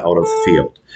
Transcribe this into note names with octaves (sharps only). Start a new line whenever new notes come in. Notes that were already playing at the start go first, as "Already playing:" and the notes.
A4